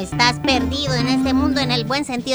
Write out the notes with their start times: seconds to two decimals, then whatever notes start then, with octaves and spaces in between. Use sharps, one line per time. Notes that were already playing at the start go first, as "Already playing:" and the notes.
0.12 D3
0.44 D4
0.50 E2 C4
0.87 D3
1.00 C4
1.25 E2
1.62 D3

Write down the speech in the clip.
estás perdido en este mundo en el buen sentido